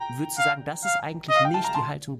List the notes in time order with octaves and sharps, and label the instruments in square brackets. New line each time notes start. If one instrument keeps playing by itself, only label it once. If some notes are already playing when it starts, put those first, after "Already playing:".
Already playing: [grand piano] G5 A#5
[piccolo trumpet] F5
F5
D#5
[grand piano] F5
G5
A5
A#5
A5 C6